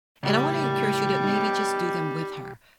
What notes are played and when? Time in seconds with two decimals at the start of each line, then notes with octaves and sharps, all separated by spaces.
0.23 A2 C#3 G3
1.24 B3 D#4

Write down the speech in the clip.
And I want to encourage you to maybe just do them with her.